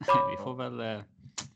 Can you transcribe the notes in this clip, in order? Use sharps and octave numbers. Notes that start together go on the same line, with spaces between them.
C#5 B5 D6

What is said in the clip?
Vi får väl eh,